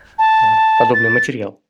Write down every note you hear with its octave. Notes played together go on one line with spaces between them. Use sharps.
A5
A6